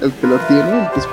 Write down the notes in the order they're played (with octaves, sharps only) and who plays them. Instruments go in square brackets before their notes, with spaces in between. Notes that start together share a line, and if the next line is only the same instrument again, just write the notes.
[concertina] F4 A#4 B4
[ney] E5
[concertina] G4 D5 A5
[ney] G4 [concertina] C5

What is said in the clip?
el que lo tiene, es